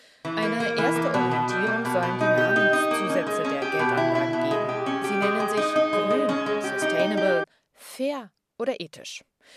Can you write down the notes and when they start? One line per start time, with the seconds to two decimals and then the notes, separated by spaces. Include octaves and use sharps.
0.25 E3
0.42 A#3
0.60 A#3
0.78 E3
0.96 A#3
1.14 B2
1.31 B2
1.49 G3
1.67 A#3
1.85 B2
2.03 B2
2.21 D#4
2.38 G4
2.56 D#4
2.73 D#4
2.91 A#3
3.09 C#4
3.27 G#3
3.45 C#4
3.62 G4
3.79 B2
3.97 E4
4.15 E4
4.33 B2
4.51 G#3
4.69 G4
4.86 C#4
5.04 G4
5.22 G#3
5.40 G#3
5.57 D#4
5.76 D#4
5.93 G#3
6.10 G#3
6.29 C#4
6.46 G#3
6.64 G4
6.82 D#4
6.99 D#4
7.17 G4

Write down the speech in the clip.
Eine erste Orientierung sollen die Namenszusätze der Geldanlagen geben. Sie nennen sich grün, sustainable, fair oder ethisch.